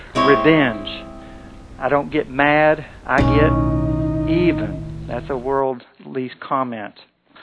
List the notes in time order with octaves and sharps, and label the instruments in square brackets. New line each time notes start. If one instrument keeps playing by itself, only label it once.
[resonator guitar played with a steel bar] G#3 C4 E4 C#5
[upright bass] B1 D#3 [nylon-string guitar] A2 [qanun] C#4 [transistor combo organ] D#4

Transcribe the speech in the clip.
revenge. I don't get mad, I get even. That's a worldly comment.